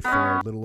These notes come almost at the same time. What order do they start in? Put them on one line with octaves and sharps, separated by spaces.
B3 D#5 C#4